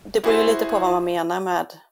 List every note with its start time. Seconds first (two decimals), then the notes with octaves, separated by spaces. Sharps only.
0.24 E4 F#4 G#4 C5 E5